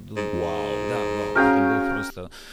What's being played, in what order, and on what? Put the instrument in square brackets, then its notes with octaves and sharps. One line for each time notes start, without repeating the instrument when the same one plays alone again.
[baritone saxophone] G#2
[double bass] C#4 [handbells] F#4 G#4 F5 [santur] A#4 G5 A#5